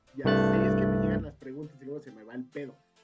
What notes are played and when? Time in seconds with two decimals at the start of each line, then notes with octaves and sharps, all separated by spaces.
0.24 C2 G2 A3 F#6 A6